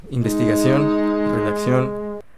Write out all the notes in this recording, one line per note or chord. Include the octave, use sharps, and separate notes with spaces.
G#3 D#4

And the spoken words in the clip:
investigación, redacción,